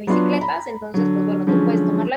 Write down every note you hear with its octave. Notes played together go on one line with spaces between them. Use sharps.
F#3 B3 D4 F4 C6
A#5 B5
D3 F#3
D3 F3 F#3 G#3 C#4